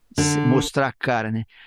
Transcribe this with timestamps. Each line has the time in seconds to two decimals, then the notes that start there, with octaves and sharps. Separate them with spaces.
0.18 D3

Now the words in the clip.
mostrar a cara, né?